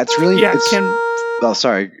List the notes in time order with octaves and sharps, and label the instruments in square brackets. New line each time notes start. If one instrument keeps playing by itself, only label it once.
[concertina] A#4